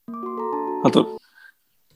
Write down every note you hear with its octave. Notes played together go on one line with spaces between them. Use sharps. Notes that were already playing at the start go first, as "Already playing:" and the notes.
A#3
D6
F#4 C6
A4 A#5
D4 A5
F#4
A4
A3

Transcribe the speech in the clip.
Haldur